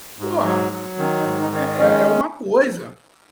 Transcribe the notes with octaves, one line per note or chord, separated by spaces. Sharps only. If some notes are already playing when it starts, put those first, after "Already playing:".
G#2
F#3
F#3
D#3 C#4
D#4
G#2
D#4
D#3
C#4
G#3 C#4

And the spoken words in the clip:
Porra, é, é, é uma coisa.